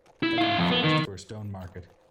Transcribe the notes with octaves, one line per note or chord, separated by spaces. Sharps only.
E4
E4 F5
F2
B3
D#3